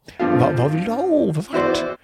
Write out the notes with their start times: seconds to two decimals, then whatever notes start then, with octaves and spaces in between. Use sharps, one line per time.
0.19 G2 F3 F4
1.53 E4 F#4 C5 D5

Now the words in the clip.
hva, hva ville du ha overvært?